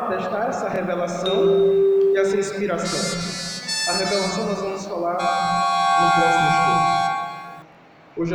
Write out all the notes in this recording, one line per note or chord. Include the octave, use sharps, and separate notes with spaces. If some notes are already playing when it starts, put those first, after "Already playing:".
G4
F4
B3
A5
A4
F5 G5 G#5 C#6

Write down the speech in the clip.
atestar essa revelação e essa inspiração. A revelação nós vamos falar no próximo estudo. Hoje